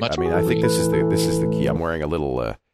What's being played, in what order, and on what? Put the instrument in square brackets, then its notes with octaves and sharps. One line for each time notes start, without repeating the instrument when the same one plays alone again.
[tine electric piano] F#4
G#4
E3 A4
A2
B4
E3
A4
E3
E3
A2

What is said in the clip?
I mean, I think this is the this is the key. I'm wearing a little uh,